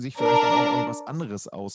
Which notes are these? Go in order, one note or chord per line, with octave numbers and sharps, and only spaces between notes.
D4 A#4